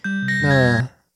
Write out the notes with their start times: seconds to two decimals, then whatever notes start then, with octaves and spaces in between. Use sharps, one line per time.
0.04 G3 G6
0.22 C3
0.28 A#6
0.40 F2
0.51 G#6